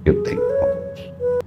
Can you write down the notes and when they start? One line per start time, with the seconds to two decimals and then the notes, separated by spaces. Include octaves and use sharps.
0.12 G#4
0.24 A4
0.37 B4
0.50 C#5
1.20 B4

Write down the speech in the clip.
Eu tenho conteúdos.